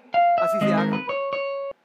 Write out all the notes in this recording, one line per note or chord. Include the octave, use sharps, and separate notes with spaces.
F5
E5
D#3 G#3 C4 D#5
A#4
B4
C#5
C#5